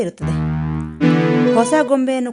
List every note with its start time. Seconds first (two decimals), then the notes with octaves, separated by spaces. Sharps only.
0.21 D#2
1.00 D3 E3 B3
1.45 B4